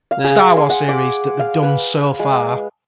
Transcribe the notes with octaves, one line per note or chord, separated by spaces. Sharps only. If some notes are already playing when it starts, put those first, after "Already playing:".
F5
G#4
C6
F#5
D6
F5
B4
G#3